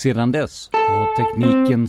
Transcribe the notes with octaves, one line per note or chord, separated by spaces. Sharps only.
A4
C4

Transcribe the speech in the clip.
Sedan dess har tekniken